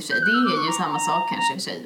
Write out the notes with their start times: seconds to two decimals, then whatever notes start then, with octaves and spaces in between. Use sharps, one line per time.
0.11 G6
0.23 F#6
0.34 E6
0.45 D6
0.57 C#6
0.68 A#5
0.91 A#5
1.36 A#5